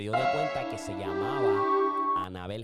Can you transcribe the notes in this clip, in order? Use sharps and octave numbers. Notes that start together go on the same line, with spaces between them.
C#5 E5 F5
D4 E4
G4
C#6